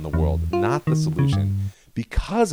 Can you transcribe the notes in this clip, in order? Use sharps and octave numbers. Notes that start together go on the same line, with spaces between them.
E2
F4
D#3
C#3
G2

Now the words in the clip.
in the world, not the solution, because